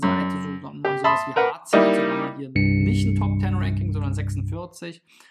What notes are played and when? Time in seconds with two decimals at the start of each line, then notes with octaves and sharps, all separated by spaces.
0.02 F#2
0.84 G4
1.04 E5 A5 B5 C6 D#6
1.36 A#4 B4 F#5
1.73 G3 A#3 D#4 E4 D#5
2.55 C2 G2 C#7